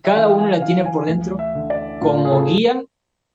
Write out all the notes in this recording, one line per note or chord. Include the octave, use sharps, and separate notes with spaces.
E5
E3 F5
G#5
E3 F5
G#5
D2
E5
D3
D5
A2 F4
F4
G#4
A4